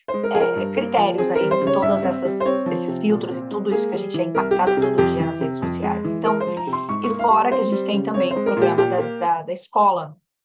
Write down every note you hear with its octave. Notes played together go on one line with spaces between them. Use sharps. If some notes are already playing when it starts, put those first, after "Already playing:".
C5
G#3
A#4
F3 G#4
A#4
G2
A#3
F3
C4 G#4
A#4
G3
C5
C#3
C#5
G2 E5
C4
G3
C5
C4 C#5
F3
C3
A#2
C4
G#3
A#3 G#4
G3
E3
C2 A#4
G3 G4
G4
C3
G#4
F2 G4
E3
C3
F2
G#3
E3
G#3 A#4
C5
F3
A#5
C3
C6
G#2 C#6
C#6
A#3
F5
G3
C4 C5
G3
C#3
C4 C#5
C5
G#3
A#4
A#2 G4
A#2 G4
A#3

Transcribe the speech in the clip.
é, critérios aí em todos esses filtros e tudo isso que a gente é impactado todo dia nas redes sociais. Então, e fora que a gente tem também o programa das, da, da escola,